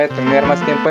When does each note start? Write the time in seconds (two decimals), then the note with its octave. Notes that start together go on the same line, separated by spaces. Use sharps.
0.10 C3
0.26 A3 A#3 C4
0.44 F3 B3 C#4
0.61 A3 B3